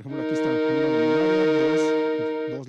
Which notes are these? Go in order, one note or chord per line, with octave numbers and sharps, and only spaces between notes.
D#4 A#4